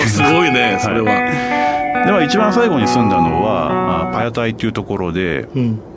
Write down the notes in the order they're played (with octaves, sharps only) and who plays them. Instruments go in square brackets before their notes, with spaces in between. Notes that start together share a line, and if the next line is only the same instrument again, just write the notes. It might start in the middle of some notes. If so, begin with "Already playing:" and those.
[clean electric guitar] G#4 [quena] F#5
[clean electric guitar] B3
[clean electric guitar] B3 [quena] F#5
[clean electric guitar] D4
B3
F#3
[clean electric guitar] B2 [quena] G#5
[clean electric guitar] B2
[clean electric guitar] F#3 [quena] F#5 G#5